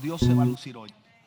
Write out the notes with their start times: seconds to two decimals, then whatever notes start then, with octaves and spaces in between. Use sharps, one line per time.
0.22 B2